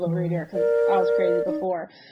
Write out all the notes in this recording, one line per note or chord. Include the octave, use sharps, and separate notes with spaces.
E3
A#4 D5
D#4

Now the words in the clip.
overeater because I was crazy before,